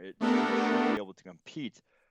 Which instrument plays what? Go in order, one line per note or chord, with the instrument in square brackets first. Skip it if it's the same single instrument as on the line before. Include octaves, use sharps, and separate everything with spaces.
[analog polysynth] A3 B3 D4 G4 A4 A#4